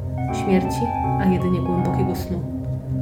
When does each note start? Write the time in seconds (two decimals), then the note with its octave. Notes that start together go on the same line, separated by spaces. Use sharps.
0.18 F#5
0.28 A3 C#4 F#4 A4 G5
0.65 A5
0.76 G#5
0.85 G5
0.95 G#5
1.03 C#4 F#4 A4
1.40 C#6
1.66 G#5
1.78 C4 D#4 F#4 F#5